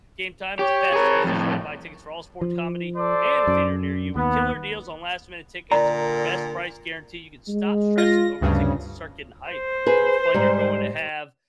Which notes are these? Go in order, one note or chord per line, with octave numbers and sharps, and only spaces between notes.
G4 C#5
G#4 A#4
F2 A2
F3
A4 C5 D5
F#2
D#2 B3
A#2 D3 A#4 D5 A#5
G#3
F4 A#6
D2 G2 C#3
C5
G#4 B4
G#2 G3